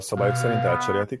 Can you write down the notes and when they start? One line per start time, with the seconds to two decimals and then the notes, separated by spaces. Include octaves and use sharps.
0.17 B2 F5
0.65 B3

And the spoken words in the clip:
szabályok szerint elcseréltik